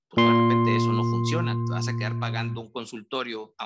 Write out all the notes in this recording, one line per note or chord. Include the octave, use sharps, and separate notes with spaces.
A#2 C6